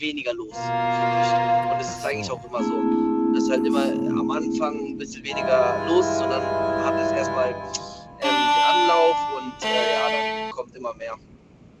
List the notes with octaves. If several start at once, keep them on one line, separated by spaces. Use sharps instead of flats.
B2 A#3 F4
A3 A#3 C4 D4 E4 G#4
G2 E3 G#3 E4 F4 G#5
D4
A3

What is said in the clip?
weniger los, finde ich. Und es Ach ist eigentlich so. auch immer so. Das ist halt immer am Anfang ein bisschen weniger los, sondern hat es erstmal ähm, den Anlauf und äh, ja, dann kommt immer mehr.